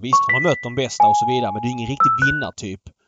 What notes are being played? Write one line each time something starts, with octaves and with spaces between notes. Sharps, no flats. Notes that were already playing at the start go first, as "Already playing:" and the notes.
C#6
B6
G#5
E6
F#6